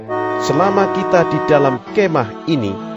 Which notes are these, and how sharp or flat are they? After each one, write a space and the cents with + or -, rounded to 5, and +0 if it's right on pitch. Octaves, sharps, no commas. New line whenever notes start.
D#4 -15 F#4 +0 D#5 +0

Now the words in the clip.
Selama kita di dalam kemah ini,